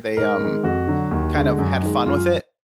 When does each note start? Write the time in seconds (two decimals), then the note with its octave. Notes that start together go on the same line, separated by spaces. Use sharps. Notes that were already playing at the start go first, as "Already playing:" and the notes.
0.17 G#2 A#4
0.40 D#3 G#3
0.63 F2 F#4
0.88 D3 F#3
1.11 D#2
1.35 D3 G#3
1.59 F#2
1.82 D#3 G#3
2.06 F#2 F4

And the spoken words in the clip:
they um kind of had fun with it.